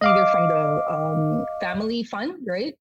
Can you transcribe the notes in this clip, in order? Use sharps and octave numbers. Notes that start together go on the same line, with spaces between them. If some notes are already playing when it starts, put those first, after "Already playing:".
D#5 F5 D6